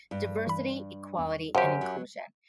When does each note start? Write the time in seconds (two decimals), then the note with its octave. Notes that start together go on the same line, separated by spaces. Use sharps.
0.11 G2
0.47 E3 B5
1.19 E2
1.55 F#2 C#3 F#4 G4 C5 F5 F#5 D6
1.81 F#3